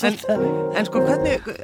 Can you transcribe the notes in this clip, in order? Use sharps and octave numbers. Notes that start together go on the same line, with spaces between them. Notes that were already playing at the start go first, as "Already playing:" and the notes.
C5
D#3 F#3 C4 A#4
D#3 F#3 C4 C5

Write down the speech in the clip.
En, en sko hvernig